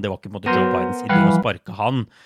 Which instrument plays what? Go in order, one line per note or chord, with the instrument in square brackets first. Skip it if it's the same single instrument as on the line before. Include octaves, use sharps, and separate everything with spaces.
[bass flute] F#3 [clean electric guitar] B3 A#4 C5 [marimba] A#6
[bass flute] E3 [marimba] F3 G3 [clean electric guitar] B4 F5 F#5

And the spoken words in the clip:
Det var ikke på en måte Joe Bidens idé å sparke han,